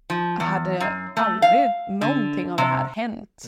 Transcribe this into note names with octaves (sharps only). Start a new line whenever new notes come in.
F3
E2
F#2
A3
F5
D3
C3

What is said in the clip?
hade aldrig någonting av det här hänt.